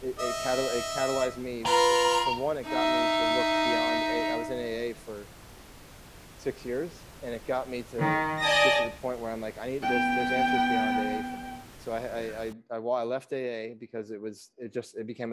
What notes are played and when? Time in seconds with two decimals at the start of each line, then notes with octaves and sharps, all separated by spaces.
0.19 D#5 E5
1.66 F4 A#4 B4 A#5 B5
2.68 D#4 E5
8.04 D#3
8.40 D5 D#5 G#5 A5 D#6 A#6
9.83 B3 G5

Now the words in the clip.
it, it, catal- it catalyzed me. For one, it got me to look beyond. A- I was in AA for six years, and it got me to get to the point where I'm like, I need there's there's answers beyond AA for me. So I I I, I, I left AA because it was it just it became